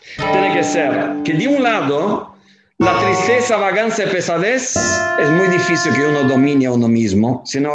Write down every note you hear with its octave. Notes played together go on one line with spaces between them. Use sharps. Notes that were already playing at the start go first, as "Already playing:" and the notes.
D3 G3 A4 D#5
F#2 A2 F4 F#4 F#5 A#5 C#6
F4 E5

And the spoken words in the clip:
tiene que ser que de un lado, la tristeza, vagancia y pesadez es muy difícil que uno domine a uno mismo, sino